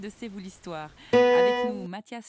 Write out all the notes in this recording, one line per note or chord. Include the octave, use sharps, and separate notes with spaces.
B3 B4